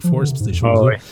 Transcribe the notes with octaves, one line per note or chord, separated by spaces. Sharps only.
F3
D#3
D3
C3
G#2
F2
G#2
B2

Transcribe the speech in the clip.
Force, puis ces choses-là. Ah ouais.